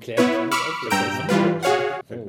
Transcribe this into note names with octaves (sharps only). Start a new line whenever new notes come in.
B3 E4 B4 C#5
B5 C#6 D6 E6 F6 C#7
G2 G5 A#5 E6 G6 D7
E3 G3 F4 B4
F#4 G#4 C#5 F5 F#5